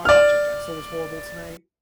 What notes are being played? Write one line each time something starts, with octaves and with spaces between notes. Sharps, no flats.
D5 F6